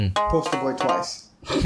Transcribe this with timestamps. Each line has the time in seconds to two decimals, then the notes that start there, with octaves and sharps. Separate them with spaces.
0.16 G#3
0.46 F3
0.52 F#3
0.81 F#3
0.89 F3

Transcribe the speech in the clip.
Poster boy twice.